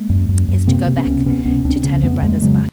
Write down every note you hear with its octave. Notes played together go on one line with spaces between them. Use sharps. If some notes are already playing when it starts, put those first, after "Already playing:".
Already playing: G#3 A#3
F#2
F#2
F#2
C3 A#3 C4
C3
B3 C#4
C#2
C3 B3 C#4
C#2 B3 C#4
C#2 C4 D4
C#3 B3 C#4
F2 A3 B3
F2 G#3 A#3
C#3 F#3 G#3